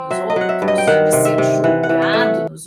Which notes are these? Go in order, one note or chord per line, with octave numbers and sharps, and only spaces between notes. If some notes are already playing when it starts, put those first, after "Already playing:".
Already playing: C4
F#3 E5
D#5
F#3 F#5
E5
G2
D#5
G5
D#3 F#5
C3
E5
C3
E3 F#5
F#5
E3
F#5
A3 E5
F#5